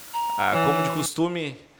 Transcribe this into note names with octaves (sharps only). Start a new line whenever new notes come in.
A#5
E3 C#5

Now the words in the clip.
Ah, como de costume,